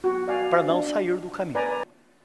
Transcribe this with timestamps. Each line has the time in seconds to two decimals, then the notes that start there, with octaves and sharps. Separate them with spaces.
0.04 F#4
0.28 D5 F5 G#5
0.70 D4
1.55 B4 D5 G#5 A#5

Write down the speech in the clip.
para não sair do caminho.